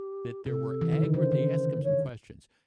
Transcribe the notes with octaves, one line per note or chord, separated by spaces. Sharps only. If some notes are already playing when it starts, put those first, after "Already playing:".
Already playing: G4
C3 A4
E3
D#3
D3
C#3 C5
C#3
C#5